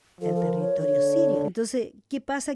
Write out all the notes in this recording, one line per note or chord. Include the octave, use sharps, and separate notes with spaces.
F3 A4
A4
A#4
C#5
D3 C#5